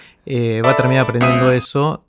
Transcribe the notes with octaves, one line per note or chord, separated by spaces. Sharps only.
A4 D5 E5 A5 B5
C#2 C4 E5 D#6 D#7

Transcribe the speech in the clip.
eh, va a terminar aprendiendo eso.